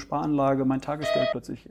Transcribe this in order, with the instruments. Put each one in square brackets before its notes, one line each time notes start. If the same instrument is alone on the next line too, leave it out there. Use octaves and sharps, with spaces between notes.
[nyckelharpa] D#5 [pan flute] E5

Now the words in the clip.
Sparanlage, mein Tagesgeld plötzlich